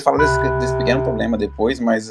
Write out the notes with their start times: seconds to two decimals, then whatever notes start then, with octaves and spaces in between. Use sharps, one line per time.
0.18 C#2 C3 B5 F#6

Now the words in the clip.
falar desse, desse pequeno problema depois, mas